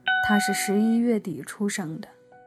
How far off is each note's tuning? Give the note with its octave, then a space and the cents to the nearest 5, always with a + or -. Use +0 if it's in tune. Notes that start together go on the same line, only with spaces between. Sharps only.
F#5 +15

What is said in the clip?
他是十一月底出生的，